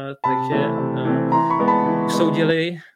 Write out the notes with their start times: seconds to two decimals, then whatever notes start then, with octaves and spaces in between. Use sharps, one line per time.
0.24 C3 A5 B5
0.51 E3 A3 C4
0.78 C3
1.05 E3 A3 C4
1.32 E3 A#5 C6
1.50 B5 C#6
1.59 G#3 B3
1.68 A5 B5
1.86 E3
2.13 G#3 B3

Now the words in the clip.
takže usoudili,